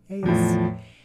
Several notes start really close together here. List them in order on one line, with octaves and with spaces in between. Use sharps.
E2 F3 A2